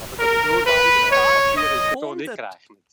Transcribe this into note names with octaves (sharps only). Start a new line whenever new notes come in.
A#4
B4
C#5
D#5